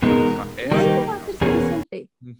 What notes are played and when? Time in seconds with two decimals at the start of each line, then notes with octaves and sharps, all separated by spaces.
0.02 E2 B2 G#3 D#4 A#4
0.72 D#3 G3 A#3 D#4 G4
1.41 E2 B2 A#3 C#4 G#4